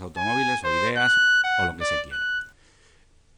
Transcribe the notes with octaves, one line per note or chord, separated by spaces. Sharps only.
G#5
C5
F#6
F#5
D5
F#6